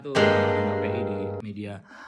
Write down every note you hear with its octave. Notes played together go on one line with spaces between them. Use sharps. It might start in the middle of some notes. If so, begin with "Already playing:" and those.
G2 G#3 A#3 G4